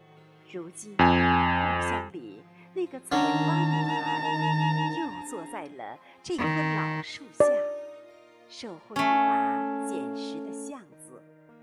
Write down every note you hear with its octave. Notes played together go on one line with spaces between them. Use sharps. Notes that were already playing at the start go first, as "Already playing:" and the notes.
F2 G#5
D3 D#3 C#4 A5 A#5
D#3
D5
A3 C#4